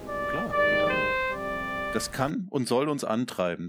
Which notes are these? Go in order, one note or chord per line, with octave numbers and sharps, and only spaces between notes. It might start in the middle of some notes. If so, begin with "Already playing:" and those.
Already playing: C2 B2 G#3
D5
G#2 D#3 G3 D5
C5
F2 C3 G3 D5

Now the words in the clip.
Klar, geht da mehr. Das kann und soll uns antreiben.